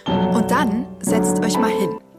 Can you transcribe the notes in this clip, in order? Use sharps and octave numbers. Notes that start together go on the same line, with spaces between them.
B1 F2 F#3 G3 A5 G7
G#2 D3 F#3
A3 C4 A5 B5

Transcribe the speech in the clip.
Und dann setzt euch mal hin